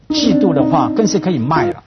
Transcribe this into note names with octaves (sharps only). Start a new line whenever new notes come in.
D#4
D4
C4
D4
D#4
F4